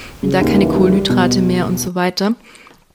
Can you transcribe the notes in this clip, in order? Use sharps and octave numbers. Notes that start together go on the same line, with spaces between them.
C#3
D#2
E3
G3
G3
B2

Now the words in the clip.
und da keine Kohlenhydrate mehr und so weiter.